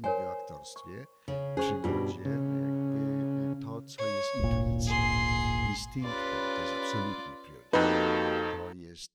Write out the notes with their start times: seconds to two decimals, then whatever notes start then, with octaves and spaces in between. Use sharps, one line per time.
0.04 A#4 C5 C#5 G#5
0.76 C#6
1.28 C#3
1.57 C#4 G#4 C5 C#6
1.84 G2 B2 F4 G4
2.25 C#3
3.98 C#5
4.39 D1 G#1 A#2
4.87 G#4 C6
6.03 C#4 F4 G4 B4 D5
7.73 F2 A#3 D#4 F#4 G4 A4 B4